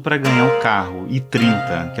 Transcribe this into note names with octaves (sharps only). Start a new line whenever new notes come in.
G#4 A#4 C5 D5 E5 F5
C3 D#5 F5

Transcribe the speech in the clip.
para ganhar o carro I30, que